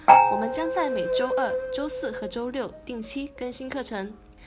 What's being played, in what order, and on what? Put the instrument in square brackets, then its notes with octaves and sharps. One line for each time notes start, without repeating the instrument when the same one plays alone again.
[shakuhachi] C5 [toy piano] G5 G#5 A#5